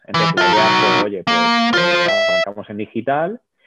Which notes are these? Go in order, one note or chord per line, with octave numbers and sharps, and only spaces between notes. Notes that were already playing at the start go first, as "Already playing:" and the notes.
E3
F4 A4
D#4 F#4
A#3
F4 C5
E5